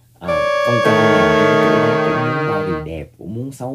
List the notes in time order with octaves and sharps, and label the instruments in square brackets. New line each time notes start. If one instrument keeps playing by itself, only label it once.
[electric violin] C#5 [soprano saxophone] D5
[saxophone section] D#3 [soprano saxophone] A3